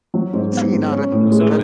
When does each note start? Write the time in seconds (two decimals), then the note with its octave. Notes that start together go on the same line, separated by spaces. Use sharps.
0.14 F#3
0.33 G#2
0.53 B3
0.73 G#2
0.92 C#4
1.11 A2
1.31 G#3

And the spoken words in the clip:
Sí, no, real- no